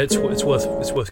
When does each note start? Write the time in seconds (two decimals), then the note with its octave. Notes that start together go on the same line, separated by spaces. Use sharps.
0.11 A1 A2 F#3 G#3 C#4